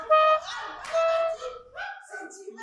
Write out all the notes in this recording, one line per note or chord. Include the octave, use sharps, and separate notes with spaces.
D#5
E5